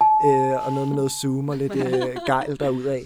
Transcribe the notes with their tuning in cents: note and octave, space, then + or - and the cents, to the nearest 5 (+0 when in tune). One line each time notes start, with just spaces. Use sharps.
A5 -35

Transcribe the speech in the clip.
Øh, og noget med noget Zoom og lidt øh, gejl derudad.